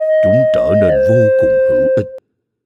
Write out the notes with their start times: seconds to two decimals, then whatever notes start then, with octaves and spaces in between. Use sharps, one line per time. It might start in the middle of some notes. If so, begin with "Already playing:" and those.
Already playing: D#5
0.89 C5